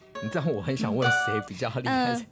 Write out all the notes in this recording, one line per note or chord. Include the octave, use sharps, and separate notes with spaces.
C#5
D5 F#5 D6